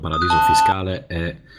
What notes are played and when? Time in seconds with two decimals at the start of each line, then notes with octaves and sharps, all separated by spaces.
0.13 D#6
0.22 F#6
0.30 A5